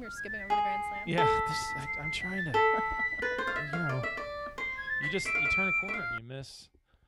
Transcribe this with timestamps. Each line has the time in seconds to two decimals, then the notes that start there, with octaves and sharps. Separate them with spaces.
0.04 F6
0.16 G#6
0.27 A6
0.39 B6
0.49 G#4 C7
1.18 A4 B6
1.86 C7
2.02 C7
2.20 B6
2.37 A6
2.54 A4 B6
3.22 B4 A6
3.38 C5
3.44 F5 A6
3.56 E5
3.67 G#6
3.73 F5
3.89 D5
4.03 E5
4.17 D5
4.58 C5 C7
4.77 G#6
4.89 A6
5.01 B6
5.14 C7
5.25 E5 D7
5.35 F5
5.45 E5
5.88 E5
5.93 F5 C7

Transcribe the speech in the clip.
You're skipping over the Grand Slam. Yeah, this I, I'm trying to, you know, you just you turn a corner and you miss.